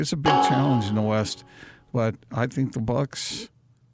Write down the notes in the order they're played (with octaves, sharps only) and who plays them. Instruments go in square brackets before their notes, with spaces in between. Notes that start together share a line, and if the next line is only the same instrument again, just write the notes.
[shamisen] F#3 C#4 G#4